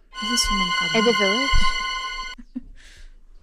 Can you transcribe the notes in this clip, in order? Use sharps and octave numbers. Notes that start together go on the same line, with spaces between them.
C6 F#6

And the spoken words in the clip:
Mas esse filme é um bocado É mau. The Village?